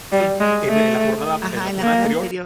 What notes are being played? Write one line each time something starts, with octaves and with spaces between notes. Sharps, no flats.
G3
G#3
A3
A#3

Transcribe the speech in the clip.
Sí. En, en la jornada, Ajá, en la jornada anterior, anterior.